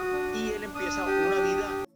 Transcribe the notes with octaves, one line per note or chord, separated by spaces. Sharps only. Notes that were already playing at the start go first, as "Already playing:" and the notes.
Already playing: F#4 D#6
D4
D4
D4 D#6
G4
D4
G4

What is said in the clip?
y él empieza una vida